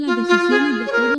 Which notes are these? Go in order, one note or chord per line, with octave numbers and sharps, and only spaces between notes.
F4
F4
G#4
C#5
A#4